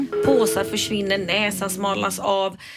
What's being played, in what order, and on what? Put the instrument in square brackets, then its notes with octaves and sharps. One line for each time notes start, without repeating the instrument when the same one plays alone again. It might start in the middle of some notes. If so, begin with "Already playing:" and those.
Already playing: [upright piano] E3 G#3
[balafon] G#4
[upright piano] E3 [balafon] A4
[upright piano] D#2
C#3
E3
F#3
F#2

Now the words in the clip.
Påsar försvinner, näsan smalnas av,